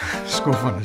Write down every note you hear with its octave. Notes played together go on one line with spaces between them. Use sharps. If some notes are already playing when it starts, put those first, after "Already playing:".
G3 A#3
A3 C4
C4 D#4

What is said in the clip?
skufferne.